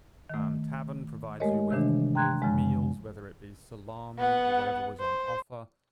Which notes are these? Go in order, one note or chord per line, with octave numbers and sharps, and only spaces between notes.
D#3 A3
G#3 A3 G4 A#4 C#5 D#5
C3 D#3 E3 A3 D4
G5 A#5 C6 F#6 G#6
F#2 C#3 F3 G#3
B3 F#5
C5